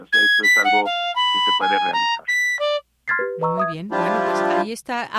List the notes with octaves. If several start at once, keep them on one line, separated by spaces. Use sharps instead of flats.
G#6
B6
F#5
F5
B5
G#5
A#5
B6
D5
C6 F6 G#6 A6 B6 C7
G4 B4
B4 D#5 A#5 C#6 E6
E5 D#6 G#6
F3 G3 D4 E4 F4 G4